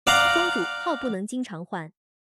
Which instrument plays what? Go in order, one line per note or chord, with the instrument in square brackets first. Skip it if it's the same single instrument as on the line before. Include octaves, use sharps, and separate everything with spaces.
[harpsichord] D5 F5 F#5 A#5 C6 D6